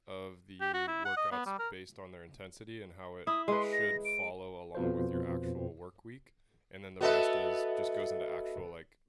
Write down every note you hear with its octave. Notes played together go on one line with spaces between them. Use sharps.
G4
F#4
E4
F#5
D#5
B3
G3
A#4
E4 D#6
G#3 B4 C6
A#6
D7
F2 B2 F4 B4 C5
B3 F#4 A4 B4 D#5 E5